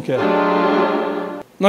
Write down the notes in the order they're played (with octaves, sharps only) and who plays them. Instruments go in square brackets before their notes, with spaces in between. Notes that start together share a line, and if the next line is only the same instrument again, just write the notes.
[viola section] F#3 G#3 A3 D4 F4 G4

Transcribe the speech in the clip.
quer. Não